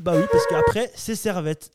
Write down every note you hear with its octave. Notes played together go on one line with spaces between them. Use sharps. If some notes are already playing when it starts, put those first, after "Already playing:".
C#5
A#4
C#5
A#4